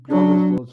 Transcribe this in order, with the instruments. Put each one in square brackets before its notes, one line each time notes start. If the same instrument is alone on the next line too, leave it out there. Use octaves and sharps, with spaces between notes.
[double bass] F#3 [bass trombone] D4